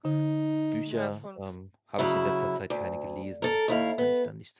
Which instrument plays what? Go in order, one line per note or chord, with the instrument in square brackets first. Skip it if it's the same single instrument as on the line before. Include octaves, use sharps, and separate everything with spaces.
[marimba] D3 [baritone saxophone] D#4
[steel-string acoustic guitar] C#3 F#3 E4
D2
A4 A#4
D#2 E4 F5
B3